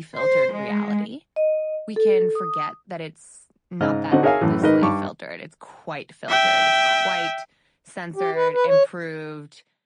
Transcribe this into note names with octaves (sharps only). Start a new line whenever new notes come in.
C5
G#3
D#5
A4
D#6
G#2 C#3 D#5 F6
D3 C4 D#4 F#4 D#5
G#4 A#4 C#5 E5 F5 G#5
F#2 A2 E3
G#2 D#3 D#4 A#4 B4 D#5
G2 B5 C#6 D6
E5 G5
G4
B4
B4
C#5